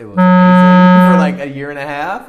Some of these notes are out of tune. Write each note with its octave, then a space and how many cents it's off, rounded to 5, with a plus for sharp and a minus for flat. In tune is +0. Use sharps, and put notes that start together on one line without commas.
F#3 -30